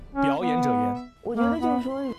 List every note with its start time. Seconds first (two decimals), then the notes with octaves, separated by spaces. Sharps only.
0.15 C#4
0.39 B3
1.35 A#3
1.60 B3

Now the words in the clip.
表演者言。我觉得就是说，